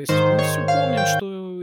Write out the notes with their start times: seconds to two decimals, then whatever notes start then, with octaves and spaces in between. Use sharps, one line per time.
0.09 G#2 D#3 C5
0.39 C#5
0.68 F5
0.97 G5